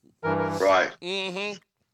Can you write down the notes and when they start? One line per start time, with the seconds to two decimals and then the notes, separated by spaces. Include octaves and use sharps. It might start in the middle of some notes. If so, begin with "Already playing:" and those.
0.24 G2 E3 A#4
0.38 A#4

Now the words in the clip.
right, Mm-hmm.